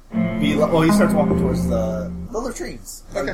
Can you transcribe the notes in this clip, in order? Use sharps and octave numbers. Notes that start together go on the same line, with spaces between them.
A2 F3
C3 E3 F3
B1 C3 F3 G#3
D#2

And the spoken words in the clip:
Be well, he starts walking towards the the latrines, Okay.